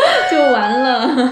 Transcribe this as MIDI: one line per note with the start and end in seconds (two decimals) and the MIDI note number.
0.13 0.54 78
0.60 0.92 80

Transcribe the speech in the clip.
就完了。